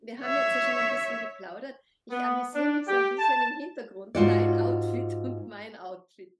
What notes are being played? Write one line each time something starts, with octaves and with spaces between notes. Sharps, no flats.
C#5 E5
B3
D4
G4
A5
G#2 F4 F#4 D5